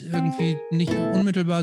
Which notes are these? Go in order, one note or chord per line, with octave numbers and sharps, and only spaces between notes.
C4
G#4 A#4 G#5
B1 E3 A3 A4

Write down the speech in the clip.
irgendwie nicht unmittelbar